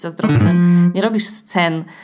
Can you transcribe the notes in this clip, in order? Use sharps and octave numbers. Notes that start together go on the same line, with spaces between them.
A3
D3
A#2
G#2
F3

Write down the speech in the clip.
zazdrosnym, nie robisz scen,